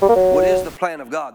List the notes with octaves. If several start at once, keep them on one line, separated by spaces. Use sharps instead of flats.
G3
A#3
F#3